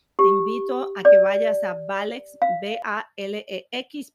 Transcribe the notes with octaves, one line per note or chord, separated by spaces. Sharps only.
G4
D5
F5